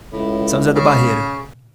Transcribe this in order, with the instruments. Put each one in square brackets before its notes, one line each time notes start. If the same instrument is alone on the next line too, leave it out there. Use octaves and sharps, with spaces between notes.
[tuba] C#2 [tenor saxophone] A2
[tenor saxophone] C#3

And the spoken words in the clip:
são José do Barreiro.